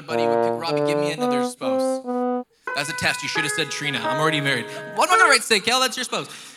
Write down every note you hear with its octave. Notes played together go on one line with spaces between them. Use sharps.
A#2
D3
B3
C4
B3
B4
G#4
D#4
A4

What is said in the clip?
buddy would pick, Robbie, give me another spouse. That's a test. You should have said Trina. I'm already married. Well, I'm I going to write say, Kel, that's your spouse.